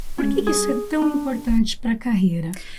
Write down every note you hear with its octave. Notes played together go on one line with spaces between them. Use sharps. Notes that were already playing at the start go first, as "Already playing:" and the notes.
C#4
G#4
D4